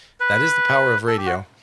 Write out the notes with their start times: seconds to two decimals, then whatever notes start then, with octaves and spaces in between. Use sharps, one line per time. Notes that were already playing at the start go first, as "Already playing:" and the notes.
0.20 B4
1.07 A4
1.17 G4
1.26 F#4